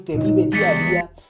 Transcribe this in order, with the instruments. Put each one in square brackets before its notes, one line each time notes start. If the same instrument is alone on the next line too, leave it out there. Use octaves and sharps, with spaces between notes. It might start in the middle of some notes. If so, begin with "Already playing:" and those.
[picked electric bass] A#2 F#3 [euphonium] D#4
[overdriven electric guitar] E2 [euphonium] G3 [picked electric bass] G#3 [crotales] A6 B6 C#7